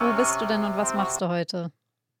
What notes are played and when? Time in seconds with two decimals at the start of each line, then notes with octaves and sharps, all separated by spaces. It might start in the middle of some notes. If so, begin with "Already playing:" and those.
Already playing: C3 C#4
0.82 C4
0.97 F#4